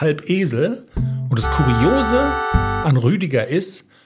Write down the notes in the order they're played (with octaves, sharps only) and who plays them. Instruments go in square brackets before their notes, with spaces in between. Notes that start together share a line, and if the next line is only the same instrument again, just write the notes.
[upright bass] C3 A3
[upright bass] C#2 [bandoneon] G4 A4 F#5
[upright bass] G1 G2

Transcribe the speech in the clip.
halb Esel. Und das Kuriose an Rüdiger ist,